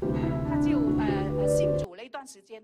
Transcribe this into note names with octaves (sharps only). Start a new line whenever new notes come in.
D2 C3 E3 G4
E4
D4
E4
D2 D3 F#4
G4
B4
D5
C5
G4